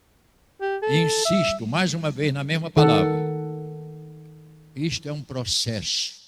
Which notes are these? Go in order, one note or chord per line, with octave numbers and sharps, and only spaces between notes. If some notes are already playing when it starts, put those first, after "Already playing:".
G4
A4
E5
D#3 A4 F#5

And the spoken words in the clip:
E insisto mais uma vez na mesma palavra. Isto é um processo